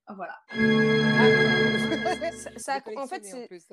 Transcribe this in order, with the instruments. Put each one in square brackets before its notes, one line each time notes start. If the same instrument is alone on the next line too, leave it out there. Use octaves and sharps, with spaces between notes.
[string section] D2 B2 A3 G#6 C7